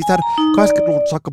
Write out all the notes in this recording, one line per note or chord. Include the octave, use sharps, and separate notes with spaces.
G#5
A#5
D#4
D5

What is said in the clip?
Sitä 80-luvulta saakka